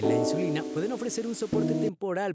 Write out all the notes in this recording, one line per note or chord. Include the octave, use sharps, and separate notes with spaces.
C4 D4 D#4 F#4 G4 A4
D#3 A#3 B3 D#4 E4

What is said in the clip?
y la insulina pueden ofrecer un soporte temporal